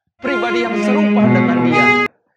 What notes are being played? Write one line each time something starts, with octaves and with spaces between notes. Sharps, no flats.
F4
G#3
B2
G#4